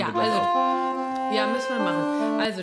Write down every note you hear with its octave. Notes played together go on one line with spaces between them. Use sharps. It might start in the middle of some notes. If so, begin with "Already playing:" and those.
F4
C4
C4
C5
D4
A3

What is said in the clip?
ja, wir gleich also, auf. Ja, müssen wir machen. Also